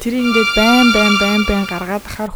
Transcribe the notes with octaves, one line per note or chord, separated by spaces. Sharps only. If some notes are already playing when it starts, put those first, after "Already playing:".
D6 F6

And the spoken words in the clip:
тэр ингээд байн байн байн байн гаргаад ахаар